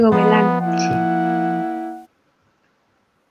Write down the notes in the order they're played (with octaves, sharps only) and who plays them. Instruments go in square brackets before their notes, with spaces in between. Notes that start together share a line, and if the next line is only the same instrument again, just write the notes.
[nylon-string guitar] F3 A#4 D#5 [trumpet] B3
[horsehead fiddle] A#3 E4 [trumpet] F#5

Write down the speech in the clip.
Gobelán? Sí.